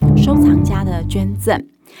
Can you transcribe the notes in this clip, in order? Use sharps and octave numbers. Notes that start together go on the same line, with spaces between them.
D1 D3 G#3
F1 D4
G1